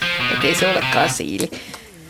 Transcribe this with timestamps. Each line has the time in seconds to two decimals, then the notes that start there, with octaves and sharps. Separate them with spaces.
0.02 F3
0.20 B2
0.41 F3
0.59 E3
0.82 C3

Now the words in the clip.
että ei se olekaan siili.